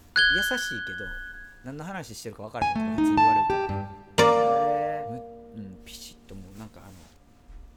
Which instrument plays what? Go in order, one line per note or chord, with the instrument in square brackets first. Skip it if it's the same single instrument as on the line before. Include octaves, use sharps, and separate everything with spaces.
[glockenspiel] F#6 G#6 G7
[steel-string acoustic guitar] G#5
A3
D#4
A5
G4
G2
[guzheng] A#3 D5